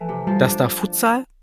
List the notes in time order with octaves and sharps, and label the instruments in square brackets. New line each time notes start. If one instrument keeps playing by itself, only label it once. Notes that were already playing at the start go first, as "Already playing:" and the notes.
Already playing: [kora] E3 A3 [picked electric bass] F3
[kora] C3
[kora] F3 [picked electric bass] G3
[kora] D4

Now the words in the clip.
dass da Futsal